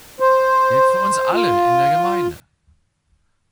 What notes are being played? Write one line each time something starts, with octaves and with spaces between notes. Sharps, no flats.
C5
F4